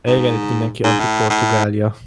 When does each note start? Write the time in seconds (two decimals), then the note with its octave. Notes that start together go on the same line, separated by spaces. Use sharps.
0.07 G#2
0.84 G#2
1.00 A2
1.30 A2